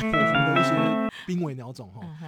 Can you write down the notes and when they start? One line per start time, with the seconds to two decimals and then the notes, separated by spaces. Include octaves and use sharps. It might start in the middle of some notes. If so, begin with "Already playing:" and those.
Already playing: A3
0.13 E3 E5
0.35 C#3 F5
0.56 C4 E5
0.77 A3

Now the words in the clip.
火红的一些濒危鸟种哈，